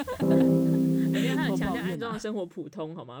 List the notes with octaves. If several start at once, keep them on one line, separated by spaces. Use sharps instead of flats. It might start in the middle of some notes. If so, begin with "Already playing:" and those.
E3 G3 C4